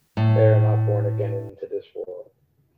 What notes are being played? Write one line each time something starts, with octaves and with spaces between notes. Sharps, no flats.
A2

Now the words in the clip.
they are not born again into this world.